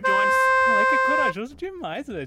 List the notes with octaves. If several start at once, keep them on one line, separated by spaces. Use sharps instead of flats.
C5